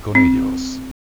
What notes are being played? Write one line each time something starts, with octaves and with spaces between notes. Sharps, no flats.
C4